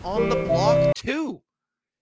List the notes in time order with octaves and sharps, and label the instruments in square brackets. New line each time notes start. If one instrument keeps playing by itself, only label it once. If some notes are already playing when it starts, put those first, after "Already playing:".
[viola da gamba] E3 G3 [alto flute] A#4
[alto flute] C5
[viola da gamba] C3 E3 [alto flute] E5
[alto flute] D5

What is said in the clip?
on the block too.